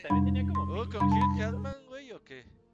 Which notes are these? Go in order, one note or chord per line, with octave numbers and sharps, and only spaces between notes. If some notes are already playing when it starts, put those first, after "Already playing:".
F2 C3 G3 D4 B5
C6
F2 C3 G3 D4 B5
A5
B5